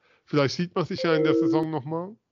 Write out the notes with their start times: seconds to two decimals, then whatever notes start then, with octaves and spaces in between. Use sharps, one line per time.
0.98 C5
1.09 A#4
1.19 E4